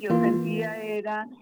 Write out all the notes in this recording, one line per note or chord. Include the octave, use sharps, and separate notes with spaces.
E3 A#3 F4